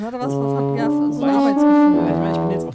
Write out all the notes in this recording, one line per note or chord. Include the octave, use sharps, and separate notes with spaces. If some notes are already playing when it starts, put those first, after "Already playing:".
C#3
D4
C#4
D4
E2